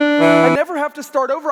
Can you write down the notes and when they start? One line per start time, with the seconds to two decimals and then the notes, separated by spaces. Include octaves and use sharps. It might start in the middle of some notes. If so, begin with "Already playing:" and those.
Already playing: D4
0.19 E3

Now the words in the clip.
I never have to start over.